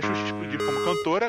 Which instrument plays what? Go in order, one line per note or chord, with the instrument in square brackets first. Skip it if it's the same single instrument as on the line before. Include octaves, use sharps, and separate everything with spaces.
[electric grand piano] G#2
[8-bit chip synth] G#4